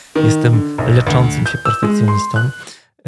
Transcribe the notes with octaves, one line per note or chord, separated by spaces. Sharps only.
D#3
D3
B1
D2
G6
E6
G#3
C6
F#6